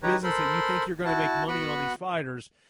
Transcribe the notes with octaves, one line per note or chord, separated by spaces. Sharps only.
D#4 G4 B4 C#5 A#5
A4 A#4 C5 B5 C6
E4 F#4 A5
B3 F#4 B5 C#6